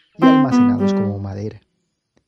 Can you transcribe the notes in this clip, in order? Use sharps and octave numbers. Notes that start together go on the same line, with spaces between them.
C4
B3
G3